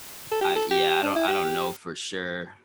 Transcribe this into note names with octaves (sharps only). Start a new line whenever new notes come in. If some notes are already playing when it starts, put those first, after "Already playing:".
A4
G4
A4
G4
D4
E4
G4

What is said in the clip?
I yeah. I don't. I don't know for sure.